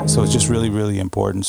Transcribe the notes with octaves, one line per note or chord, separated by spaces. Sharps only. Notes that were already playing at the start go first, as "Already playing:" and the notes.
Already playing: F2 D#3 G#3